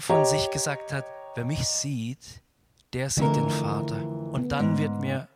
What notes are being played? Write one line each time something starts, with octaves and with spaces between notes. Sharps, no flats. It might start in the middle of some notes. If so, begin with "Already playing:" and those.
G4 C#5 D#5 A#5
F2 D3 E3 A3 A#4
B3
G#2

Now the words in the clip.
von sich gesagt hat, wer mich sieht, der sieht den Vater. Und dann wird mir